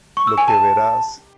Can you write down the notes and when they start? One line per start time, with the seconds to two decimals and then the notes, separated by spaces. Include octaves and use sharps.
0.17 C#6
0.27 E6
0.38 G#5
0.48 A5